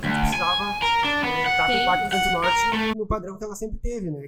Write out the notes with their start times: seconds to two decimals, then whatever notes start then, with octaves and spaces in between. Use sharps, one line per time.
0.04 D2
0.34 G#5
0.82 A#4
1.04 D4
1.23 B3
1.46 F#5
2.13 F#5
2.44 A#4
2.73 A3